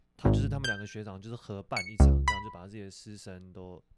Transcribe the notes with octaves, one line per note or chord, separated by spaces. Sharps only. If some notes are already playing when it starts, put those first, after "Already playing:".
G#1
G6
C#7
C#2
B5